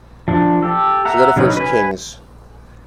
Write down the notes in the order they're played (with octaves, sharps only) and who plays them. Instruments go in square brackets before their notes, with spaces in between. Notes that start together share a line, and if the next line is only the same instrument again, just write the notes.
[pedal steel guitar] F3 D4
G4 A4
E5 F#5 A#5
C#3 F#3 C#4 D#4 B4
B4 G#5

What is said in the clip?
So go to 1 Kings